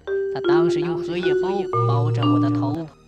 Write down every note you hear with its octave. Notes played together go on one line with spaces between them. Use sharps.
G4
F4
F#4
A#2
D4